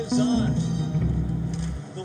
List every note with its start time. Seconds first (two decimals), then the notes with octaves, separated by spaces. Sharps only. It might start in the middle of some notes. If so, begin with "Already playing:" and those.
0.12 B3
0.34 C2 B2 A3
0.47 D#3
0.57 E3
0.79 D#3
0.94 D#3
1.01 C2 B2 E3